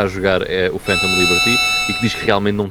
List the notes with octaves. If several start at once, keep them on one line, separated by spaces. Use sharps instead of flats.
F#5 E6